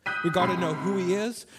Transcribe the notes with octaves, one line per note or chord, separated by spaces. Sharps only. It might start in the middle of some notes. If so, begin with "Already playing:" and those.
D#6 F#6 G6 B6 D#7
G#2 C3 B5 C7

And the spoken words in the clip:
We got to know who He is.